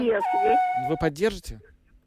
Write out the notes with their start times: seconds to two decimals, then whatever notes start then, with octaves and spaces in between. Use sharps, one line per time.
0.20 A#5
0.25 F#5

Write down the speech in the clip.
э, если? Вы поддержите?